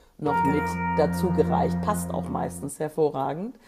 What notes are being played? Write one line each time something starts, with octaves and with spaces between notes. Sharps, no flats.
F2 A#4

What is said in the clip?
noch genau. mit dazu gereicht. Passt auch meistens hervorragend.